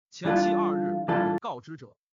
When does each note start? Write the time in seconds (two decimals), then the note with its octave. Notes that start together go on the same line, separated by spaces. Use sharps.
0.25 E3 G3 D4 F4 A4
1.08 E3 G3 D4 F4 A4